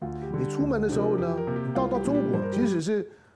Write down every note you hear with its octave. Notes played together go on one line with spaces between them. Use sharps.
D2 F4
G4
D3 G3
G4
D2
C3 F3 D4 G4
A#4
F2 G4
A#4
C3 A#3
G4
C2 F4
G4
A#2 G3 D4
G4
G2 C5
A#4
G4
G3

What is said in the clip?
你出门的时候呢，你到到中国，即使是。